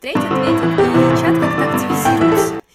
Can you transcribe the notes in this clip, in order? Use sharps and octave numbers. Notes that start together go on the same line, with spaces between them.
G2 D4
D3 C4
A2 E4
E3
E2 G4
C3 E3 C5
A2
E3
G2 D5
D3
G2
D3
A2 G5
E3 E5
A4
G4